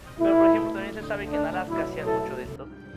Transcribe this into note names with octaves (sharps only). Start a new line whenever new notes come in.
B2 A3 E4
D3 A3
D4
B2 F#3 A3 E4
E4 A4